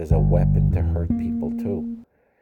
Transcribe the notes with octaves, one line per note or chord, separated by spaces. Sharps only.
G1
E2
A#3